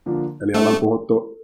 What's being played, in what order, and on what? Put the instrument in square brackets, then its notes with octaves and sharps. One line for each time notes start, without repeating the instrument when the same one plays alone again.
[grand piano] D3 F3 A#3 D4 F4
[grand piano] A2 G3 D4 A4 [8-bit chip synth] A3